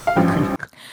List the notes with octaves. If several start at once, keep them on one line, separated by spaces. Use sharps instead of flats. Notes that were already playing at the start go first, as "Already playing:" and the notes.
F5
A1 G2 F3 G5